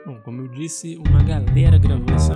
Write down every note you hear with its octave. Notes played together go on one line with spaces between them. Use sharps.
F1
G2
C3
F#2
B3
D#2